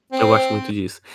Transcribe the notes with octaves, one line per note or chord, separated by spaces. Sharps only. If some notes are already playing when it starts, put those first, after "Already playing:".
C4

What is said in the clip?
Eu gosto muito disso.